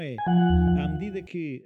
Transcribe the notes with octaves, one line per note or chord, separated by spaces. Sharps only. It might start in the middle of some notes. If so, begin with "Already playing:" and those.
G#5
F3 F#5
D#2